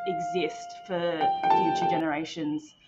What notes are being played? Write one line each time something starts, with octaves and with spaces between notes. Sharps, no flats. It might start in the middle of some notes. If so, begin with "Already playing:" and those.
Already playing: F5
G5
G5
A5
G5